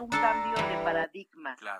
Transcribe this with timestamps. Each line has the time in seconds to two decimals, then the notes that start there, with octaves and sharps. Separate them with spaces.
0.12 D4 A4 A5 A#5
0.56 E3 G3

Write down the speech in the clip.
un cambio de paradigma,